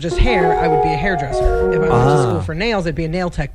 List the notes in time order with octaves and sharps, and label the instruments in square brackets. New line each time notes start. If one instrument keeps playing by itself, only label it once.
[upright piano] F4
[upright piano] F#4 [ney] G#5
[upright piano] G#4 [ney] F#5
[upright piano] A#4
G#4
[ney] F5
[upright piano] F#4 [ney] D#5
[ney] A#4
[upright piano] F#3
F#3
G#3
F#4